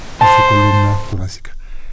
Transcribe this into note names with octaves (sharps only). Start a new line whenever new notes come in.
C5 A5